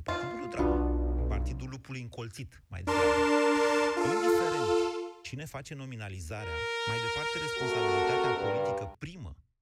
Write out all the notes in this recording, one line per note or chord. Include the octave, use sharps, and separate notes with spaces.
F4
B1 B3 D4 F4 F#4
D4 A#4 A5 C6 E7
F4 A4
A#4
C3 A3 F#4
G2